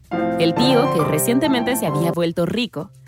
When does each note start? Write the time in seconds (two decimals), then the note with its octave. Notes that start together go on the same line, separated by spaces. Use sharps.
0.11 A2 F3 C4 F5
0.56 D3 F3 C4 A5
0.71 G5
0.85 C6
0.99 C3 G3 C4 D6
1.44 A2 F3 A3 A5
1.58 G5
1.73 A5
1.87 D3 G3 C4 C6